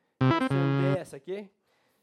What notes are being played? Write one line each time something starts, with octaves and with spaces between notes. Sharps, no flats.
C3
E4
C4
C#3